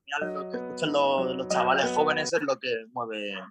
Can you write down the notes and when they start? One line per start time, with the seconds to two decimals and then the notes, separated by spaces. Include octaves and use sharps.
0.21 F#3 D#5
0.54 B3
0.87 D#4
1.18 F#3
1.50 F#3 D#5
1.83 B3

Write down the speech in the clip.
Final lo que escuchan los, los chavales jóvenes es lo que mueve,